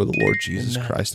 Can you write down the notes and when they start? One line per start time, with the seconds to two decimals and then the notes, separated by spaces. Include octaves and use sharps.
0.13 D#7
0.20 A#6
0.27 C7
0.34 A#6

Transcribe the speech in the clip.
of the Lord Jesus Amen. Christ